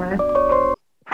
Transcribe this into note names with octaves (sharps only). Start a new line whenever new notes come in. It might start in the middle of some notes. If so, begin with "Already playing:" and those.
Already playing: B3 D4 F#4
D5 D6
D6
C#5 C#6
C5 C6